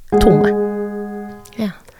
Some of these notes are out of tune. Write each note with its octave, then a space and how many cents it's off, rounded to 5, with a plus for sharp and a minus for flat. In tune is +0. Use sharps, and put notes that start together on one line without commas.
G#3 -25 G#4 +0 F#5 +0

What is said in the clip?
tomme. Ja.